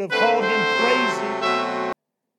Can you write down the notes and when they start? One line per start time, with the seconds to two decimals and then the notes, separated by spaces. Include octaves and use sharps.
0.10 D3 A3 C4 B4
0.43 C5
0.75 C3 F#3 A3
1.40 B2 F#3 A3 C4 E5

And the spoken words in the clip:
have called him crazy,